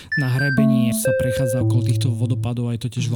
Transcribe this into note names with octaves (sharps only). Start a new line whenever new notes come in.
A6
G6
A3
C5
A2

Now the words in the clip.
na hrebení sa prechádza okolo týchto vodopádov a je to tiež mhm.